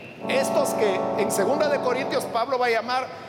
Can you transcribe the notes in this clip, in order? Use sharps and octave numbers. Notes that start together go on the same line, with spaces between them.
A2 C#3 F#3 G3 A3